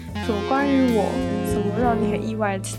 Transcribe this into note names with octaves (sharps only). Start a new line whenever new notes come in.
G#3
F3 C4
G#4
G#3
C4
G#4
C4
G#3
G#4
G#3
G#4
G#3